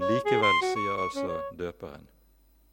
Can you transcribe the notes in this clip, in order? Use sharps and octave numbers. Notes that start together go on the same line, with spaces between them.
C#5
G#4
C6
F#4
C#6
C#6
C#4
C#5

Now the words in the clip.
likevel sier altså døperen